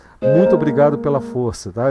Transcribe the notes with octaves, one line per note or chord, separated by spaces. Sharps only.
G#3 C5
A#3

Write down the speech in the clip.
muito obrigado pela força, tá?